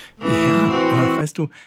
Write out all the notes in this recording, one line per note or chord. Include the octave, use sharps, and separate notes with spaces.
A2 E3 G#4
E3 C4 F#4